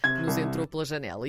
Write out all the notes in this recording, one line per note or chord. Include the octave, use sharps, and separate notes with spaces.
C3 G#6
C2